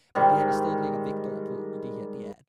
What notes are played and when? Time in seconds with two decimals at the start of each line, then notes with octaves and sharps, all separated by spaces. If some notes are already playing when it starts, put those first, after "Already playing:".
0.15 G#2 D#3 G3